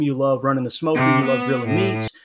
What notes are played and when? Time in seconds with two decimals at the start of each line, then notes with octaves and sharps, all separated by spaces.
0.95 C3
1.25 B3
1.67 A2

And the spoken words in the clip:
you love running the smoker, you love grilling meats,